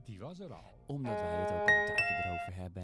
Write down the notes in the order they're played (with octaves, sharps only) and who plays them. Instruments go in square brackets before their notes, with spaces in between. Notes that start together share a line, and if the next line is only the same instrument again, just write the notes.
[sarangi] G#3
[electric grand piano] A#6
[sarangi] F5 [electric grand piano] E7